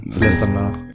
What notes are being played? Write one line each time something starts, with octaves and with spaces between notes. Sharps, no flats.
E1 G#6 A#6 D7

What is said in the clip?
Das, das lässt dann nach.